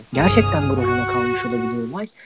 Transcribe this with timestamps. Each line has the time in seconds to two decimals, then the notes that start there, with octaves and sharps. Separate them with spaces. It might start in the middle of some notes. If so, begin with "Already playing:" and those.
0.15 G1 C2 G#4 D#6 F6
0.78 F#4